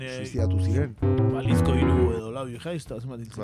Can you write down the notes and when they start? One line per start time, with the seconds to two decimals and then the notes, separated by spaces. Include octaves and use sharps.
0.38 F#2
1.02 G2 C3
1.18 A2
1.45 A2
1.50 E2 E3
1.55 F#2
1.66 E2
1.81 F#2 F#3
1.97 F#3